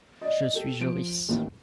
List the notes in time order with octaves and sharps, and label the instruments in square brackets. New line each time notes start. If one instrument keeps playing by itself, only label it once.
[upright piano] D5 D#5
G4 A4
F3 D7
A1 D#2 A#2